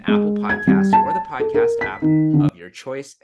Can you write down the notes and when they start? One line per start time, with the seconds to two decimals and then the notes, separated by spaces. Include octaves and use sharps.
0.08 G#3
0.50 G#6
0.67 G3
0.93 A5
1.40 A4
1.54 A#4
1.81 B6
2.02 D#3
2.33 D3